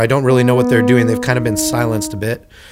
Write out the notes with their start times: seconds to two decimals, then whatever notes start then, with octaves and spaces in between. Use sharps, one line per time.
0.27 B3
1.30 D#4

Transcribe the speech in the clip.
I don't really know what they're doing. They've kind of been silenced a bit.